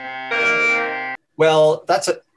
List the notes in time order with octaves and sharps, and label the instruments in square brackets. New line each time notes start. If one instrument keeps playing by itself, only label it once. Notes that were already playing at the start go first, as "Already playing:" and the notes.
Already playing: [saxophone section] C3
D#3 A#3 A#4
C3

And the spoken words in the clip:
Uh, well, that's a